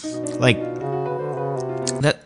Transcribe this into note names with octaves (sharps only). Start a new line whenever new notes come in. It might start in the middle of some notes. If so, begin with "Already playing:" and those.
B2 D#4
D#4
D4
D#4
D#4
F4
C#3 F#4
F#4
C#3 B4
D3 C5
C3
C#3 B4
C3 F#4
F4
B3